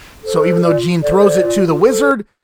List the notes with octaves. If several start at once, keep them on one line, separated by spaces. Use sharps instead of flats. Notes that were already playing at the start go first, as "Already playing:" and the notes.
A4 C5
F4 D5
A4 C5 D5
F4
A4 C5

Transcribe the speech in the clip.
So even though Gene throws it to the Wizard,